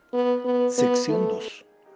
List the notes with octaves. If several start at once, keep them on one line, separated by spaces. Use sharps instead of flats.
B3
B3
B3
A3